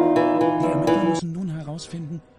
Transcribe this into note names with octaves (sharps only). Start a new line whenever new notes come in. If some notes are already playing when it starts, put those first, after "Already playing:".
Already playing: E2 D#4 F4
E3
E3
E2
E3